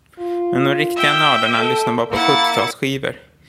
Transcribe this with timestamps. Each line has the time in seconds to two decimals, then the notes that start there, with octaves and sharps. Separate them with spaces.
0.19 F4
0.96 E5 G5 G6
1.58 A4
2.11 A#3 E4 F#5 A6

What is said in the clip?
Men de riktiga nördarna lyssnade bara på 70-talsskivor